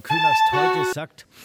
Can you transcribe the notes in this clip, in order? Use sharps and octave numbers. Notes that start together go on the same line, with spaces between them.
A5
F#4